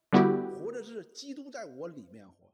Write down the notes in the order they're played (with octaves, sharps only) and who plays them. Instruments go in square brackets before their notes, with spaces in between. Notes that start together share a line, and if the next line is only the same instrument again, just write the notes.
[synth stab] D3 G3 B3 E4 F#4 G4